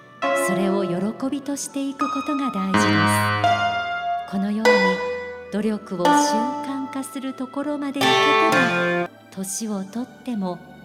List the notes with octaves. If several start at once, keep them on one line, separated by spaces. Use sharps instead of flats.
C#4 F4 E5
D#6
G#2
F5
B4
D4
A3 G4
F3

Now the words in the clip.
それを喜びとしていくことが大事です。このように努力を習慣化するところまでいけたら年をとっても